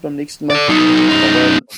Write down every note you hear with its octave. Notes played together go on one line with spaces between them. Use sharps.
A4 D5
F#3 D#4
F#2 D#4